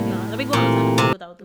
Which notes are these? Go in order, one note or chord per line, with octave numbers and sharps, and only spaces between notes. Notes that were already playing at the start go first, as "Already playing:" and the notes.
Already playing: A2 C3 G3 A#3
A#2 E3 A3 C4 G4
C3